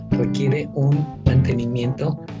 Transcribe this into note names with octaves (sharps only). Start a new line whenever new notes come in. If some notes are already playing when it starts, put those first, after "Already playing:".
C3 G3 D4
F2 C3 F3 G#3